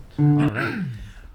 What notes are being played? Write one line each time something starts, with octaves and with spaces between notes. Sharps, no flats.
D3